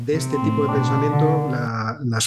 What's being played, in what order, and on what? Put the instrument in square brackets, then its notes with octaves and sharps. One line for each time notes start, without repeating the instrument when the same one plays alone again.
[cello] C3
[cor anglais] C4
[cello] A2
[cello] B2 [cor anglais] D4
[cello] D3